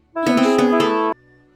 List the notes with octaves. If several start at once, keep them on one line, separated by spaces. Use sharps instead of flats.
E4
B3
C4
G#4
B3
E4
A3